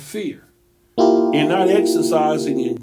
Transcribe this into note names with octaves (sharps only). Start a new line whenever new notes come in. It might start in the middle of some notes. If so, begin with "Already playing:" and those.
A#3 E4 F4 G4 A#4